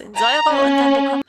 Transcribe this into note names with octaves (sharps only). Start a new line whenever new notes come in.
A#5
C#4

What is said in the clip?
in Säure und dann bekommt